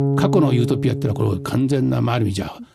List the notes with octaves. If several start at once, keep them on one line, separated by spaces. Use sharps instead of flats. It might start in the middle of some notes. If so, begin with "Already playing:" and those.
Already playing: C#3